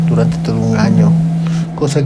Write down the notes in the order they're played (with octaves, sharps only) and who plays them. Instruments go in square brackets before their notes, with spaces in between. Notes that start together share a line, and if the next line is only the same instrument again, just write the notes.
[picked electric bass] G3
F#3
E3